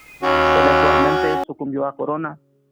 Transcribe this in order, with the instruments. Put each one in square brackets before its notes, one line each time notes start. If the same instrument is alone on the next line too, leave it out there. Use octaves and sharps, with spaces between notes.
[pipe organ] D#2 [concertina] C#4 F#4